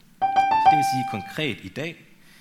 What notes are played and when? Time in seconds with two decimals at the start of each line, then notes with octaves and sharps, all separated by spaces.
0.22 G5
0.36 G5
0.51 A5
0.66 G5